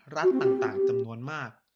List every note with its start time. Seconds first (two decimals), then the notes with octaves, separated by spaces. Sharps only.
0.23 F#4
0.32 C4
0.42 G4